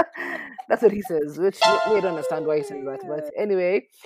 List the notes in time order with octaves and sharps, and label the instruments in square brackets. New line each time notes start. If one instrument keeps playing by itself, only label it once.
[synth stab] E5 F5 A5 C6 F6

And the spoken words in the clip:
that's what he says which me, don't understand why he says that but anyway.